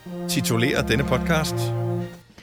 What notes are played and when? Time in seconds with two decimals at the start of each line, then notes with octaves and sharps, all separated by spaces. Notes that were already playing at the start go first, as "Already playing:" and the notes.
0.06 F3
0.64 C#2
1.44 A#2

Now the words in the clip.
titulere denne podcast?